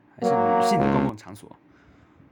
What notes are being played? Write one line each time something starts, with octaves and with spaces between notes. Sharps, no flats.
F#3 A#3
C#2